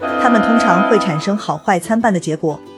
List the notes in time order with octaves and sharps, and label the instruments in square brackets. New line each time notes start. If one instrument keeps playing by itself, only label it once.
[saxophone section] C4 D4 E4 F4 B4 D#5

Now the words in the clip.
他们通常会产生好坏参半的结果。